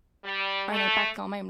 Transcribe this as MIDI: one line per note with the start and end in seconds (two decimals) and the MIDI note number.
0.24 0.64 55
0.71 1.08 57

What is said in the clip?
un impact quand même?